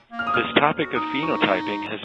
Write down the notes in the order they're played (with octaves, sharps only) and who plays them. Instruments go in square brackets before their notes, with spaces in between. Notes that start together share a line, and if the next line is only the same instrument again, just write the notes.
[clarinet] A#3
[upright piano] F6
D#6
F6
[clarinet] F#4
[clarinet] D#4 [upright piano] D#6
[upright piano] C#6